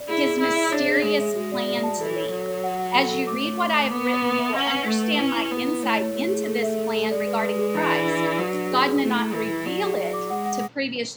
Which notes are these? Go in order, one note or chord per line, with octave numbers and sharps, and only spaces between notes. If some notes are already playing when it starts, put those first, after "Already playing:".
Already playing: D5
E4 G#4
G#4
E4 G#4
E5
D4 C#5
G#4
G#3 G#4
E5
G#3 F#4
D5
D5
A5
E3 A4
C#5
F#3 C#5
C#5
F#5
F#5
A4
A4
A3 D6
C#5
D6
D6
B3 D6
B4
B4
E5
C#4 F#5
B4
A3 C#6
B4
C#4 E4
E4
B3 B4
E4
A3 C#5
C#5
A3 C#5
G#4
A4
E5
A4
A4
G#3 D5
B4
B4
G#4
E3 D4
D5
D4
D5
F#3 B4
D4
G#4
G#4
A3 E4
E4
E3 E4
E4
F#3 D5
G#4
F#3 D5
D6
G#3 F#5
F#5